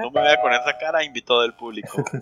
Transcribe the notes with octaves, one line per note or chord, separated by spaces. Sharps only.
D#5 F#5